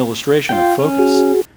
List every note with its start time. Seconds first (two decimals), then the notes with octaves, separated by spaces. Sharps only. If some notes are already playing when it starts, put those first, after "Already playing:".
0.49 F4 G5
0.79 C#4
0.98 F#4 G#4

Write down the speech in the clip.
illustration of focus.